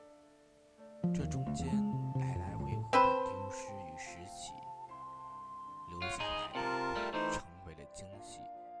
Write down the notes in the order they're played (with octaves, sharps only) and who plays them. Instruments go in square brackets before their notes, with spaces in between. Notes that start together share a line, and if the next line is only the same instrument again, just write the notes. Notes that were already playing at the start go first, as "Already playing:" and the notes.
[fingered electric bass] F3
D#2
C3
D2
E2
G#3
C3
C3
F2
A1
C#2
A2
[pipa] C4 B4 C5
[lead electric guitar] F4 [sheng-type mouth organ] C#5 F#5
[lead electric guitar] D#4 G#4 [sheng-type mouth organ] D#5
[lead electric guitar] C3 [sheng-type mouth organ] F4 A#4 A5
[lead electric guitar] G3 A3
[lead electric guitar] E3 A3 [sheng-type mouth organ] D#4 C5